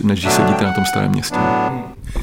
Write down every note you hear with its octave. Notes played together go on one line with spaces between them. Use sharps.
B2 F#3 A3 D4 E5
G5
F#5
A2 F#3 B3 D4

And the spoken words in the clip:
než když sedíte na tom starém městě. No. Hmm.